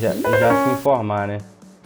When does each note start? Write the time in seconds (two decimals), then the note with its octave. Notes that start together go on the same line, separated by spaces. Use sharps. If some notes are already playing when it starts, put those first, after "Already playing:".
0.24 B4
0.33 C5
0.42 A#4
0.50 C#4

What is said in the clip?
já, e já se informar, né?